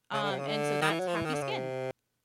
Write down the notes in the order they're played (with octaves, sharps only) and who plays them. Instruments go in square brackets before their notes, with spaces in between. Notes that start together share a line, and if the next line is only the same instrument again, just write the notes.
[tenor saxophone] C#3
D3
C3
C#3
D3
D#3
E3
F#3
F3
E3
D#3
D3
C#3
C3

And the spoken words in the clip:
Um, and so mm-hmm. that's happy skin.